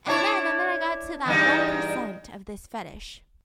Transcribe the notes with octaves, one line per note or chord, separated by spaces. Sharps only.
D4 E4 C#5
E2 G2 D#4